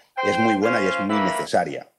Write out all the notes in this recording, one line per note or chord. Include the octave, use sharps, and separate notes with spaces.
C5 G5
C#4 F4 C5 F5
A2 E3 A#3 E5 B5